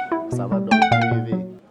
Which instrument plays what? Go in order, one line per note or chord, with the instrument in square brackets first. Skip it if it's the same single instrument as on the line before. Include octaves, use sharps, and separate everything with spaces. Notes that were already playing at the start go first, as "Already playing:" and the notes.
Already playing: [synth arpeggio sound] F#5
E4
B2
G3
A3 G5
F#5
A#2 F5
F#5
A#2
F#3